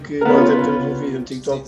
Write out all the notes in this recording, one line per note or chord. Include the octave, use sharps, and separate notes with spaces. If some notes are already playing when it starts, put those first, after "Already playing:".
B3 C#4 F4 A#4 B4